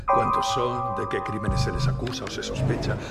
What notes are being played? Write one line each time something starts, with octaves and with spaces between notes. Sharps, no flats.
C#5 G5 B5 C6 D6 D#6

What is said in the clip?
¿Cuántos son? ¿De qué crímenes se les acusa o se sospecha?